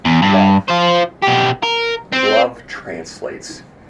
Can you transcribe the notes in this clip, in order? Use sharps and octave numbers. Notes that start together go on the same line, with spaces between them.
E2
G2
F4 C5
B2 G4
A#4
C4